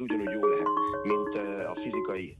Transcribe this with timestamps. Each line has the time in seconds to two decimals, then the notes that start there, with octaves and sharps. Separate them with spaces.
0.10 D#4
0.27 C#5
0.43 G#4
0.60 D#4
0.66 C6
0.77 D#4 C#6
0.94 C#5
1.10 G#4 C6
1.27 D#4
1.44 D#4
1.60 C#5
1.77 D#4
1.93 F#4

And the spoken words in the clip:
ugyanúgy jó lehet, mint uh, a fizikai